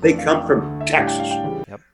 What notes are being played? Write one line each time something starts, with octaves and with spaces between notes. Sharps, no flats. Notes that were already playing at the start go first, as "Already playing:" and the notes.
F2 E3 A3 D4 A4
F5
G5
D2 D3 A3
E5
A2 G3 D4 F5
G5
F5
G5
C#3 E3 G3